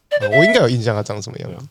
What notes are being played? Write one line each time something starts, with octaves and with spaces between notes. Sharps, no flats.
D5
C5
E5